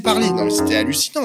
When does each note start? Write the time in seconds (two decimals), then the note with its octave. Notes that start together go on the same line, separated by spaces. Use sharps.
0.04 F#2 F#4
0.22 F3
0.40 G#3 D#4
0.58 F#2
0.76 F#2